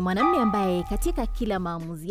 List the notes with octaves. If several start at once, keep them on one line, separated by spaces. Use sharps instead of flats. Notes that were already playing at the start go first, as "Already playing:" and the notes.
G5 G#5 D6 D#6 B6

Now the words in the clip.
mwanamume ambaye katika kila maamuzi